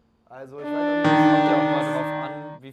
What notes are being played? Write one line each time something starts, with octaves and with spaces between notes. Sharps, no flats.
D4
D#3